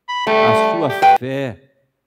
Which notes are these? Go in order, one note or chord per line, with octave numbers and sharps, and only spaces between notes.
B5
G3 A3
G4
A3 B4 G5